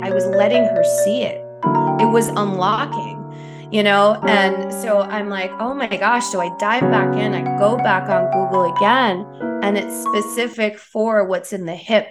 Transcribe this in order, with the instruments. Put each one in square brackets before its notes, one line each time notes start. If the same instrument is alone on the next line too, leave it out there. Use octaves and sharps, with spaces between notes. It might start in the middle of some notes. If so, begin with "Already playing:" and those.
Already playing: [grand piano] B2 A#3
[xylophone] C#5
D5
E5
D5
D5
[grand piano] D3 F#3 A#3 E4 [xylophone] B5
[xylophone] A#5
G5
A#5
A#5
[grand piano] G3 C#4 G4 [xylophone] A#5
[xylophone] B5
B5
A#5
A#5
[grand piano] C#3 F#3 B3 F#4 C#5
[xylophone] F#5
F#5
E5
G5
B5
B5
[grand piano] A#3 E4 B4
[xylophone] C#6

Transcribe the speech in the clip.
I was letting her see it. It was unlocking, you know? And so I'm like, oh my gosh. So I dive back in, I go back on Google again, and it's specific for what's in the hip.